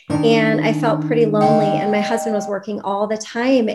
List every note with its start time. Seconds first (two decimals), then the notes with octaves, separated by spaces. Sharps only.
0.10 D#3 D4 A#4
1.41 D3 G#3 A#3 G5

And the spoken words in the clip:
and I felt pretty lonely. And my husband was working all the time.